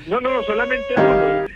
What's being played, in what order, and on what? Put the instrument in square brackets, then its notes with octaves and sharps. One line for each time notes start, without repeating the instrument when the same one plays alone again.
[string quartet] C#5
[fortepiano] C3 D#3 G3 [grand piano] G4 D#5 G#6 [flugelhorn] F5